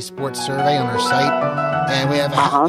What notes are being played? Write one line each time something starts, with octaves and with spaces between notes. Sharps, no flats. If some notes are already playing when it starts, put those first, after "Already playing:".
Already playing: F#3
B2
G#5
F#3
F#5
B3
B4 B5
E6
F#3 F#5 F#6
E5 E6
D3 D5 D6
E5 E6
E2 F#5 F#6
G#5 G#6
D3 G#5 G#6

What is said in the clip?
Sports Survey on our site, and we have Uh-huh.